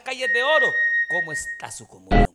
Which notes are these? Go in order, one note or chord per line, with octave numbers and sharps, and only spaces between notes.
A#6
D1 B2 G#3 F5 B6